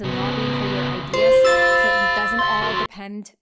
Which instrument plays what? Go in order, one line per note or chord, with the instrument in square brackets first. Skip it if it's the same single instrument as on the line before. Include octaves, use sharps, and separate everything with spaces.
[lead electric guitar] C#3 B3
[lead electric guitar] F4 [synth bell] C5
[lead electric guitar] G4 F5 [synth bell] E6 A6
[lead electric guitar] D2 C6
F#4 A#4